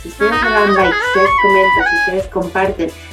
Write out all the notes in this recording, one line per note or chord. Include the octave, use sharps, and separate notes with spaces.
C#4
D#4
F#4
D#5
C#5
B4
G#4
B4
C#5
C#6
B5
B5
F#5
G#5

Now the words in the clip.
Si ustedes le dan like, si ustedes comentan, si ustedes comparten,